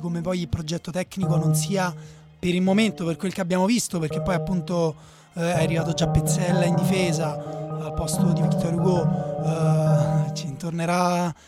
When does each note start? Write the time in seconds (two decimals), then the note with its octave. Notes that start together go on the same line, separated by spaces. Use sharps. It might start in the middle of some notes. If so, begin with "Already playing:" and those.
Already playing: A#3
1.23 D#3
2.66 D3
4.10 D#3
5.54 D3 F#3
5.79 D3 F#3
6.02 D#3
6.26 D3 F#3
6.50 D#3 G3
6.74 D3 F#3
6.89 D3
6.99 D#3
7.22 D3
7.46 D#3
7.70 D#3
7.94 D#3
8.13 F#3
8.18 D#3 G3
8.42 D3 F#3
8.61 D3
8.78 D#3
8.96 D3 F#3
9.14 D3
9.39 D#3
9.62 D#3
9.86 D#3 G3